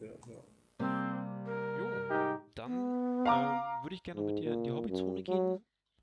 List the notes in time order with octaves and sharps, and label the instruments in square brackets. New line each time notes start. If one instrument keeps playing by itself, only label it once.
[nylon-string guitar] C3 G3 A#3 [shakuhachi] C4
[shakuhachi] A#4
[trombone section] G#2 D#4 G4
[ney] B3
[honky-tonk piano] F5 A#5 D6
[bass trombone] G#2
A#2
F#2
F#3